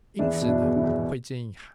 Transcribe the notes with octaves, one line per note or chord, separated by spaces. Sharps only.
E2 D4 E4
B2
D4 E4
E2
D4 E4
E2